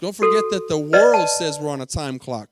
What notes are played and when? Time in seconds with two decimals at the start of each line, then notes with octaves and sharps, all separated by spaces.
0.22 F#4 A4
0.93 B4 D5 D#5
1.14 A5